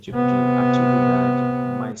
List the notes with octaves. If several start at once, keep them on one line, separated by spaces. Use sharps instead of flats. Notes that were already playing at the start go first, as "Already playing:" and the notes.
C3 B3